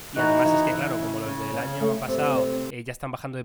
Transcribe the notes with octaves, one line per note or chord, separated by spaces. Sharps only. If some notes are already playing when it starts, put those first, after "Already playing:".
E3 D#4 F#4
E3
E3
C#3
C#3
C#3
A3
C3
C3